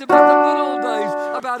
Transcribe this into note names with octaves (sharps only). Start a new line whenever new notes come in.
D4 F#4